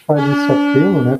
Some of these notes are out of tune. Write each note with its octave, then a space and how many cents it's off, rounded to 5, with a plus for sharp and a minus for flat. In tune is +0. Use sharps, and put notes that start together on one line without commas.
D4 -35